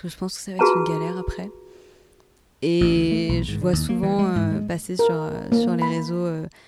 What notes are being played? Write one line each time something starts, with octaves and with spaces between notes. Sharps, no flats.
F4 F#4 G#4 B4 A5 A#5
A1
D2
A3
B1
G#2
D3
D#2
A#3
E3
G#3
G#2
G#3
A#4
A#3
B5